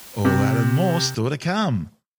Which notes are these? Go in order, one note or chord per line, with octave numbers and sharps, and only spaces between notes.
C3